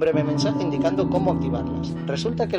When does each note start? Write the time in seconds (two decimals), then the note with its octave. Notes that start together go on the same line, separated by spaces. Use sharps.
0.12 C#3 D4
0.34 D4
0.41 C#3
0.56 C#4
0.70 F#3
0.77 C#4
0.99 E2
1.26 E2
1.56 E2
1.84 E2
2.12 E2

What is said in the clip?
breve mensaje indicando cómo activarlas. Resulta que